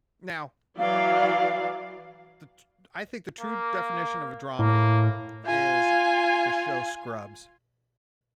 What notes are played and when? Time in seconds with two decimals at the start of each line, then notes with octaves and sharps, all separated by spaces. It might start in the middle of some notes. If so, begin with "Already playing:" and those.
0.78 E3 F#3 D5 F5
3.41 A#3
4.59 A2 A#3
5.46 F4 G#5